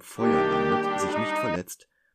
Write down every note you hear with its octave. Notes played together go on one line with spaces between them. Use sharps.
D#3 A#3 D4 G4
G3 D4
D#4